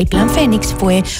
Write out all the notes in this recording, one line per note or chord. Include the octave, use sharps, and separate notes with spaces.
E2 B2 B3 D4